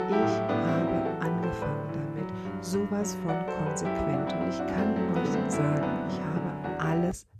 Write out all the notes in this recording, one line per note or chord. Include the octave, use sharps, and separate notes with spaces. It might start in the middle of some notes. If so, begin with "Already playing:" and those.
Already playing: E3 F#3 F#4 A4
E4 G4
A2
E4 G4
A2 B3 D4
C4 E4
F#3
E4 G4
E3 F#4 A4
G4 B4
A2
A4 C5
A2 B4 D5
E3
F#3
G2
G2
F#3
F#3 D5 F#5
A4 C5
F#2
G4 B4
F#2 E4 G4
E4 G4
F#3 D4 F#4
C4 E4
F#2 C4 E4
D4 F#4
F#2
A3 C4
F#3 A3
B3
D3
A3 C4
F#2 E4
D4
C4
F#2 B3 D4
F#3
D3
E2 D4 F#4
E4 G4